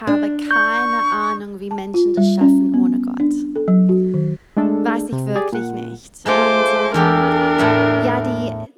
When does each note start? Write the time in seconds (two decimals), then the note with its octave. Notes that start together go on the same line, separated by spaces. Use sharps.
0.07 D4
0.51 C#6 G6
1.71 A5
1.94 F4
2.17 G3
2.41 C#4
2.74 B3
3.20 D4
3.56 A4
3.68 F#3
3.89 F#4
4.14 D#3
4.57 G#3 A3 D4 A4
5.12 C3
5.35 G4 G#4 D5
5.52 A#2 F#5
6.26 G#3 A3 F4 C5 D6
6.94 E2 D4 G4 A4 A#4
7.58 A2 A3 E5